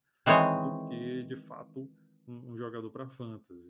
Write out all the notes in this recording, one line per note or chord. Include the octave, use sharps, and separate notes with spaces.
D#3 E3 G#3 C4 C#5 D#5